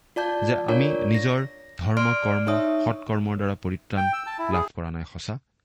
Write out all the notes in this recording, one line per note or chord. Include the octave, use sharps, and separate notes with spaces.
F4 D5 A5 G6
D4 F4 A#4 C#5 D5
A#6
D5 C6 F6 D7
D#4 C#5 E5 D#6
G5
E6
A5
E4
G#4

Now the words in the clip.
যে আমি নিজৰ ধৰ্ম কৰ্ম সৎকৰ্মৰ দ্বাৰা পৰিত্ৰাণ লাভ কৰা নাই সঁচা।